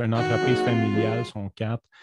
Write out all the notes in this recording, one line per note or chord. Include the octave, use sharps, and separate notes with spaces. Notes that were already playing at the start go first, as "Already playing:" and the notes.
D#3 F#4
F#3 A#3 D#4 G#4
C3 F4
F3 G#3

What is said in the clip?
Une entreprise familiale, son quatre.